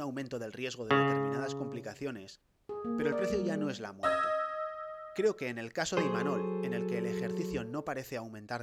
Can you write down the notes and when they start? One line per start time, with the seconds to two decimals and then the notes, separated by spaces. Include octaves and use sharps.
0.91 C#3
2.69 G#4
2.85 A#3
3.00 A#4
3.12 D5
3.30 G3
3.56 G#4
4.03 D#5 E6 G#6
5.97 F#3 G#4 A4 C5